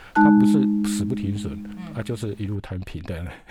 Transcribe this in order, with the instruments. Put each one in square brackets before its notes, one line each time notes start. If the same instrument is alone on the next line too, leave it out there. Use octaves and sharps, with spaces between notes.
[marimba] G#3 D#4 A5 F#6